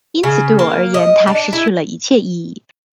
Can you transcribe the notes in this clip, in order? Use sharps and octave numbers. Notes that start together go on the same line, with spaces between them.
C#3
A#3
D#5
D4
E4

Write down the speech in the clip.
因此，对我而言，它失去了一切意义。